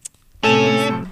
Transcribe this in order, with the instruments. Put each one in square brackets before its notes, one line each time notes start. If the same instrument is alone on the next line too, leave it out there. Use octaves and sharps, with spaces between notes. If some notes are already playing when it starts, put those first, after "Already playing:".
[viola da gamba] A2 C3 [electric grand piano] A3 A4 E7 [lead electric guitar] C#4